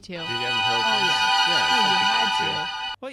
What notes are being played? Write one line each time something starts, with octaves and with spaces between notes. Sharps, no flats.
G5 A5 B5 D#6 F#6 G6